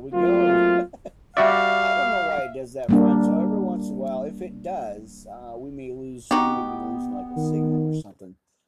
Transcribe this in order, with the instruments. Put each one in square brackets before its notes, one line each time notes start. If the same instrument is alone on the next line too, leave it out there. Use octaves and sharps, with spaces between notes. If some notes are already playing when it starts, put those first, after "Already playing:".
[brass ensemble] F#3 A3 A#3 C4 F4
[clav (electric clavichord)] G3 F#4 D5 [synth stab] E5 [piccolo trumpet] F5
[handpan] G3 A#3 D4
[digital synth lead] B3 [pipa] D#4 F#4 G4
[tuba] D#3